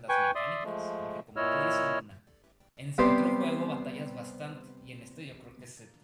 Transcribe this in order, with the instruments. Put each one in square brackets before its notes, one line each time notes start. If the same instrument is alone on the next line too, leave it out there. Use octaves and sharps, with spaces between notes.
[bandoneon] B4 G5 G#5 C#6
D5 E5 C6 D#6
F3 G#3 A3
A#2 E4 C#5 D#5 E6 F6
[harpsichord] C3 G3 B3 G4 C5